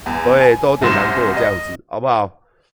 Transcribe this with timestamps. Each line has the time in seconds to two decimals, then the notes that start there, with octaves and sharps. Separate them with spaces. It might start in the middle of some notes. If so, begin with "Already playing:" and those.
0.06 E2
0.41 G#5
0.81 C2 F#2 F#3 C5 C6 E7
1.36 D#5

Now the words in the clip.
对，都有点难过这样子，好不好？